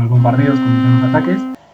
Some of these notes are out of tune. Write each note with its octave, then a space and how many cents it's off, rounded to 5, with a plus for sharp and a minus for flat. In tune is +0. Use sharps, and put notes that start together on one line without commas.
C4 -10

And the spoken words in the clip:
los bombardeos, comienzan los ataques